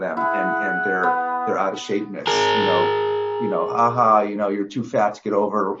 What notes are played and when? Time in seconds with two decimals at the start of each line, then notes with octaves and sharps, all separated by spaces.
0.17 E4 G#4 F#5
1.03 B3
2.27 G#4 A#4